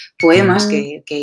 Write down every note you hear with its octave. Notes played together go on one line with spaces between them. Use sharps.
C#7
A#2
G#3